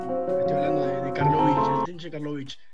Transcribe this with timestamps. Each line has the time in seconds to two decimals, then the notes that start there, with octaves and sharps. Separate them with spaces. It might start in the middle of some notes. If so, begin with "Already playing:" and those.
Already playing: F#3 F#4 F5
0.09 C4 C5
0.27 F#3 C#5
0.46 F#3 F5
0.65 F#4
0.83 C4
1.02 F#3
1.20 C#3 A5
1.39 C4 A#5
1.57 A3 C6